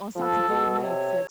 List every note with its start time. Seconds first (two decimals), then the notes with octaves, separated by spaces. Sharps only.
0.15 F3 A4
0.50 B2
0.83 C3 C#5